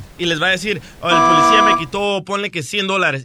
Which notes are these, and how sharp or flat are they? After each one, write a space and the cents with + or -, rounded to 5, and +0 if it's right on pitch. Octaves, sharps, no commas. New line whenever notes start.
B3 -30 E4 +0 D6 +0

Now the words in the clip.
y les va a decir, "Oh, el policía me quitó, ponle que 100 dólares.